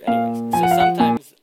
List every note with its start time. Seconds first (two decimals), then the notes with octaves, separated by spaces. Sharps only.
0.07 A#2 F5
0.53 F3 G#5
0.63 F#5
0.71 F5
0.80 F#5
1.00 A#2 G#5